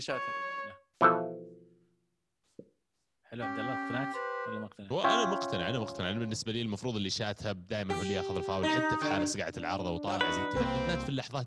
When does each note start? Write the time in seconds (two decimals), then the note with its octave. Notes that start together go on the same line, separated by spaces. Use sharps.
0.10 C#5
1.01 B2 E3 F3 A4
3.42 C#4 G4 G5
4.14 B4 C5
5.04 C#4 F4 C#5 E5 G5
7.90 G4
8.63 D#4
9.01 D3
9.52 D4
10.21 D#4 E4 F#4 B4
10.56 C2 A#3 C4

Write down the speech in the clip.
شاتها. حلو عبد الله اقتنعت؟ ولا ما اقتنعت؟ هو أنا مقتنع أنا مقتنع. أنا بالنسبة لي المفروض اللي شاتها دائما هو اللي ياخذ القول حتى في حالة صقعت العارضة وطالع زي كذا. بالذات في اللحظات